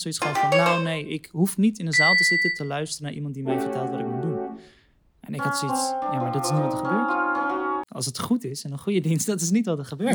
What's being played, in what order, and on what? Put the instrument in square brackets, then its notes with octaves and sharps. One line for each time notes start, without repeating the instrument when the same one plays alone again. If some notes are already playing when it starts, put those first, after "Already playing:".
[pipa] F4
G4
C#5
C5
[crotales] B6
[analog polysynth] A3 C#4 F#4 G4
[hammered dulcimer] C#4
C4
D4
F3
F3
D#4
C#4
F4
C#4
F#4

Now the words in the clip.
zoiets gehad van, nou nee, ik hoef niet in een zaal te zitten te luisteren naar iemand die mij vertelt wat ik moet doen. En ik had zoiets, ja, maar dat is niet wat er gebeurt. Als het goed is en een goede dienst, dat is niet wat er gebeurt.